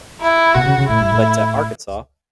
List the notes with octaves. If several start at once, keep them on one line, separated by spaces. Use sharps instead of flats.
E4
B2 F#4
C#3
C#3
A2 E4
G2
A2